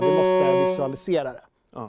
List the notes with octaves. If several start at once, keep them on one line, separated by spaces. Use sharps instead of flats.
F#3